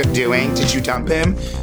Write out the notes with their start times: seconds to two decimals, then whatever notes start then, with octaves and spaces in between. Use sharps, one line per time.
0.25 F3
0.35 A#2
0.45 C4